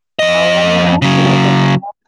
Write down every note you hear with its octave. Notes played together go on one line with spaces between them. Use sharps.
F2 D#5
C#3 F#3